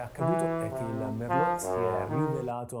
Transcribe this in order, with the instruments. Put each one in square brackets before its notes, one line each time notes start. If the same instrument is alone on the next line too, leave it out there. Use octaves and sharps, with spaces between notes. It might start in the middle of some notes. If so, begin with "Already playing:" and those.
[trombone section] E3
C3
F3
F#2
D#3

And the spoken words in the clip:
è accaduto è che il Merlot si è rivelato